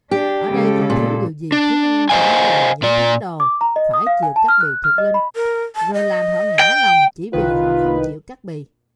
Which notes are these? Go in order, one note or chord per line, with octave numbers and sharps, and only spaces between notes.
D4 G4
C#3 G#3 A4
A#2
D4
C5 D#5 F5 G#5
A#2 D5
D6
A#5
D#5
D#6
F5
G#5
A5
F6
F#6
F6
D#5
B5
A#4
A5
D#5
G5
C2 D#3 F4 B4